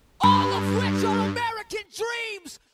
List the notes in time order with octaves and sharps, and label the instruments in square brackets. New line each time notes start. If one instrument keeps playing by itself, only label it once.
[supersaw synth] G2 [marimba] B5